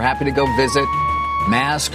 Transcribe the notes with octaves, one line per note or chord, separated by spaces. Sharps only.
G#5
A#5
C#6